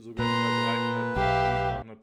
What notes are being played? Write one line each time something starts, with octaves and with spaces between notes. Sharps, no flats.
A#2 B4 A#5 C6
B1 G4 E5 F5